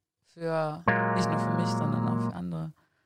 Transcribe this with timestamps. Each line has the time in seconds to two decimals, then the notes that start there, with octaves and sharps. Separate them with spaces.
0.88 A#2 F#3 G#3 A#3